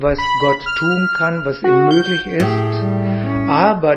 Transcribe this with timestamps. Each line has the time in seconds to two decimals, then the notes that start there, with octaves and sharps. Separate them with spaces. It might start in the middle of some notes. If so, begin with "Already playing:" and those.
0.18 B5
0.66 F6
1.64 F#4
1.91 G6
2.40 A2 G4 G#4
2.76 G3
3.27 C#4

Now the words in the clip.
was Gott tun kann, was ihm möglich ist. Aber